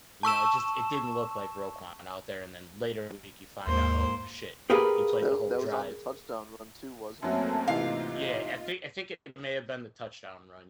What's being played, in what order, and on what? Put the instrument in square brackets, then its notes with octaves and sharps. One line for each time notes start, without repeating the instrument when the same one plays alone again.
[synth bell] A5 C#6 E6 E7
[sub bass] D#2 [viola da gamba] G#2 A#3 C5
[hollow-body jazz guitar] G4 G#4 A#4 B4 F5 G#5
[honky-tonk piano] F#2 F#3 [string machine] A3 A#3 C4 [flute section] C#5 E5 A5
[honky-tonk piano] G#2 C3 E3 [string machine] F4 [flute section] D#5 [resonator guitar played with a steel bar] F5